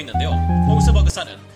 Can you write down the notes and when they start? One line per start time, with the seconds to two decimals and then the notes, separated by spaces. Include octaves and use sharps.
0.14 E2 F#5
0.31 E2 G5
0.49 F3 G#5
0.67 C#3
0.83 C#2